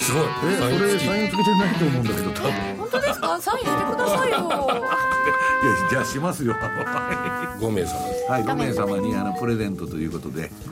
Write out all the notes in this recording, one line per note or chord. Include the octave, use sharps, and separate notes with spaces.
B2
C4
A#3
D4
A#5
E2
E3
G#3
G2
F#3 G#3 D4 D#4
C5
A4
B3
F#5
B4
G5
E4
B4
B3
F#5
A#4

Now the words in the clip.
すごい。えそれサイン付きじゃないと思うんだけど多分。本当ですか？サインしてくださいよ。いやじゃあしますよ。5名様。はい5名様にあのプレゼントということで